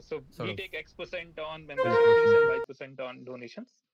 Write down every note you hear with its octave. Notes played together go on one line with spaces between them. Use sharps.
C5
F4
A#4